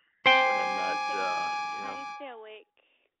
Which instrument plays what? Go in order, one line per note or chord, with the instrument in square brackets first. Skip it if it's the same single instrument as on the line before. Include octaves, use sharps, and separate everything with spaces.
[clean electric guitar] C5 G5 [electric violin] G#5 D6